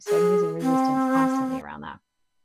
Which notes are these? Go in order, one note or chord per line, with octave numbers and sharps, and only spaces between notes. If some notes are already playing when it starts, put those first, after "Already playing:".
G#4
C4